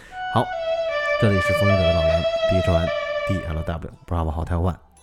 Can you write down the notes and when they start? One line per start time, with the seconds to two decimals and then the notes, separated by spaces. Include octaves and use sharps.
0.13 F#5
0.52 E5
0.91 D5
1.30 D5
1.70 E5
2.09 E5
2.87 D5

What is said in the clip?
好，这里是风雨者的老袁，BH One DLW Bravo hot One